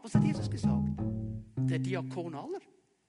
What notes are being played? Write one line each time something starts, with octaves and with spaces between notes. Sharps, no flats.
B2 D3 E3 G#3
D#1 G#2
E2 D3 G#3
F#1 A2
C3